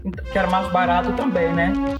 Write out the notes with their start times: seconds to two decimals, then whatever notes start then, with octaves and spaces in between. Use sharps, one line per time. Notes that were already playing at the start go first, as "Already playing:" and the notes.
0.24 C5
0.75 B3
1.28 C#4